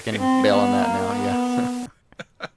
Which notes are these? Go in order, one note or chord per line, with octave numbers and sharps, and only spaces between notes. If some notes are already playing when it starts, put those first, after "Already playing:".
C4
B3
A#3
B3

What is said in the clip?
can bail on that now. Yeah,